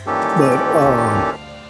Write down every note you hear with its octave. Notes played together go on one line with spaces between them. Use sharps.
A#2 D#3 E3 C#4 G4 A4